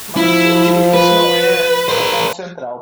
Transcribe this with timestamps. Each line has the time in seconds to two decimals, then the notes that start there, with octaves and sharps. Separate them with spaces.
0.17 F3 E4
0.94 B4
1.88 A#4 C5